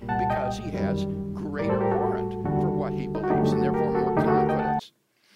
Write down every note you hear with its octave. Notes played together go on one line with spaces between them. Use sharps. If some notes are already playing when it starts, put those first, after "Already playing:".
Already playing: C2 A#2 G3
F#5 A5
D#5 G5
F#2 D#3 G3
A2 G3 A#4 D5
A4 C5
G4 A#4
F#4 A4
D#2 D3 G3 F#4 A4
D#4
F#4
G2 D3 F#3 A3 D#4 G4
F#4 A4
G4 A#4
F#4 A4
D#2 D3 A3 D#4 G4
F#4 A4
G4 A#4
D#5 G5
F#5 A5